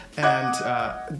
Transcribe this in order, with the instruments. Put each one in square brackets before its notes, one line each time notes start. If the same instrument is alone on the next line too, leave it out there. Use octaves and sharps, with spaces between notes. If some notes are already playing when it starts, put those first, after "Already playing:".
[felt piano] D#5 F#5 D6 F#6 G#6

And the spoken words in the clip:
and uh,